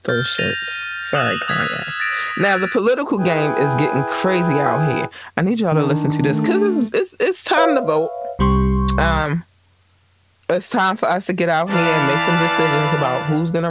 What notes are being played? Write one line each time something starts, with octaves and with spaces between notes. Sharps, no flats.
F6 G6 A6
A6 A#6 D#7 F7
D#6 E6 F#6 E7
D#6 G#6 B6
A6 A#6 D7
E4 G#4 B4 G5 G#5
D#3 D4
A3
B4 C#5 E5 F5
C2 C3 G3 G4 C6 C#6
E3 B4 D5 F5 A5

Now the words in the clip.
those shirts. Sorry, Kanye. Now the political game is getting crazy out here. I need y'all to listen to this because it's, it's it's time to vote. Um, it's time for us to get out here and make some decisions about who's gonna